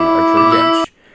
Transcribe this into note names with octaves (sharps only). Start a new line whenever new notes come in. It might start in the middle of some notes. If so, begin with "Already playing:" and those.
Already playing: E4 D6
D6
E6